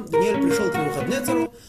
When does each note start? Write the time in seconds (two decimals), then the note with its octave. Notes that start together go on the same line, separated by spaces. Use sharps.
0.13 A#4
0.34 C#4
0.50 A#3
0.74 F#4
1.00 B3
1.28 E4